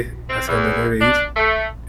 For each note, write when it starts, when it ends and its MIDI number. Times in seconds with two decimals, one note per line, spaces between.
0.29 0.46 60
0.48 0.86 40
1.00 1.24 62
1.37 1.66 57